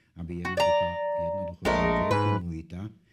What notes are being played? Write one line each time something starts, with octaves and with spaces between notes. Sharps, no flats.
F#4
D5 A#5
A#1 G#3 A3 A#4
G#2 B4